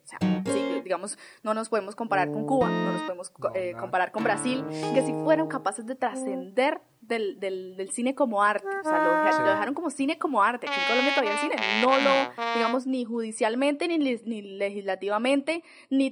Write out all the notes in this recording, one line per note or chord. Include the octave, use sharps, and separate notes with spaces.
F2 D#3 F3 F#3 D#4
A#3 C#4 C5
D3
F3 A3 D#4 A#5
A2 D3
D#3
G#4
C4
G4
D#4
C#4
D4
A2
B2
A#3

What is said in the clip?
O sea, sí, digamos, no nos podemos comparar con Cuba, no nos podemos No, eh, comparar con Brasil, que si fueron capaces de trascender del, del, del cine como arte, o sea, lo, deja- Sí. lo dejaron como cine como arte. Aquí en Colombia todavía el cine no lo, digamos, ni judicialmente, ni, ni legislativamente, ni